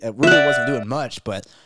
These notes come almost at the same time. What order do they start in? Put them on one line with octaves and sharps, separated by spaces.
E5 F#5 D5